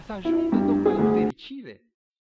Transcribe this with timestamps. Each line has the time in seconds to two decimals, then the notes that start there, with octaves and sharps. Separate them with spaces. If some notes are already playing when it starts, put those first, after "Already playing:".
0.25 E4
0.52 G2
0.85 G#4
0.99 D2